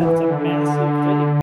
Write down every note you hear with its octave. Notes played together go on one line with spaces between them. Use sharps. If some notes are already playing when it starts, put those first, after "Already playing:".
Already playing: E3
D3